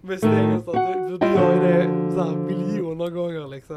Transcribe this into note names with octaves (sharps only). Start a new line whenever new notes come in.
A2 D#3 A3
F#4 F#5
E4 F4 D5 D#5 G5
D3 F3 F#4